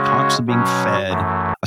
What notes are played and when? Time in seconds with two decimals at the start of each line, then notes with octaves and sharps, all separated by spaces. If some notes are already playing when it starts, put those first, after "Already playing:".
Already playing: C#3 G#3 C#4 F#4
0.47 B2 F#3 C#4
1.09 F#2 E3 A3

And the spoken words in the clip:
constantly being fed a